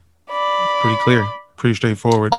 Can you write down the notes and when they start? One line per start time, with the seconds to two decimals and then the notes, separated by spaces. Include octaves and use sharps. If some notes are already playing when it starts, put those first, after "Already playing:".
0.32 D5 B5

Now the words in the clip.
pretty clear, pretty straightforward.